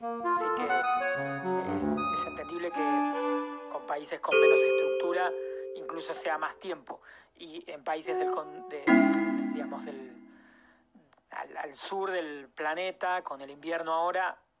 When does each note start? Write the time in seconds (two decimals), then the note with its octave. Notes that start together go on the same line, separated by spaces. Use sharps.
0.01 A#3
0.25 F4
0.41 A4
0.58 B3
0.69 F#5
0.83 D#6
1.01 C#5
1.17 C#3
1.43 F#3
1.66 G2
1.80 D2
1.97 D#6
2.72 D4 G#5
3.13 D4 B4
4.31 G4 A4 C5 D#7 G7
8.06 F#4
8.87 G#3 B3 C#4 D#4 E4